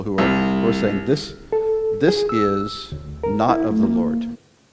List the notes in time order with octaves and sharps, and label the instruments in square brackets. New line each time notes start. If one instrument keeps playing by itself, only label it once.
[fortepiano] C2
[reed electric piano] A4
G#4
E6
D2
A#4
E4
A3
A#3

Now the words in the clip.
who are, who are saying this, this is not of the Lord.